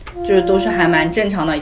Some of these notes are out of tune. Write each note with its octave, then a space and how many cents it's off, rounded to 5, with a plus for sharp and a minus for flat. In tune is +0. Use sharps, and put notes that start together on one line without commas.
F4 -5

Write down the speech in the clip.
就是都是还蛮正常的。